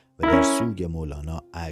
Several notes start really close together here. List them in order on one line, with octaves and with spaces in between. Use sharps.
E4 A#4 C#4